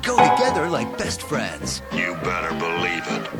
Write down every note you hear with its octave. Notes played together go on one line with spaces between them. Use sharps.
B4 F#5 G#5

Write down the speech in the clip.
Go together like best friends. You better believe it.